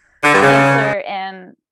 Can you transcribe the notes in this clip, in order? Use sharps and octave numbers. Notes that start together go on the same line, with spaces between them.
D3
G2
C#3